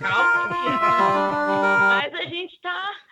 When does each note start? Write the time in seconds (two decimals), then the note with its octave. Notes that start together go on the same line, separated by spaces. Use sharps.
0.02 A#4
0.18 F4
0.34 F4
0.50 F4
0.66 E5
0.82 F4
0.98 G3
1.14 D4
1.30 D4
1.47 G3
1.62 A#4
1.78 G3